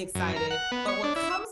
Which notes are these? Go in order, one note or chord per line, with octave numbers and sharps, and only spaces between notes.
F#2
A#4
F#5
B3
C#5
D4
E4
E6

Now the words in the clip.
excited. But what comes